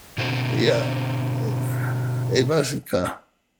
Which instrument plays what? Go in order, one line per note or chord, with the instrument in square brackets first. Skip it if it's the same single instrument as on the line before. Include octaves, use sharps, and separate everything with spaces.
[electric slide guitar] B2 D3 C4 F#4 C5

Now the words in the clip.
Ja ei varsinkaan